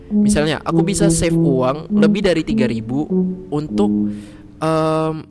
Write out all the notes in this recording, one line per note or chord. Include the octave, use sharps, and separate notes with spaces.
G#3
E3
E3
E3
G#3
A3
F#3
G#2